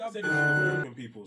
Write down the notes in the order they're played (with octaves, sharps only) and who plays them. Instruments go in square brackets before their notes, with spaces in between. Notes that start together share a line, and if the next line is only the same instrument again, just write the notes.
[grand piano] D#3 [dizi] F#6
[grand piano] D3
D#3
F#3
F3